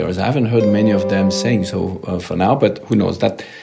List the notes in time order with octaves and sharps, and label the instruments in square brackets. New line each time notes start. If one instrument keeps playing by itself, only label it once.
[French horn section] G3 [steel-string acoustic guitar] C5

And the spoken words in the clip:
error. I haven't heard many of them saying so uh, for now, but who knows that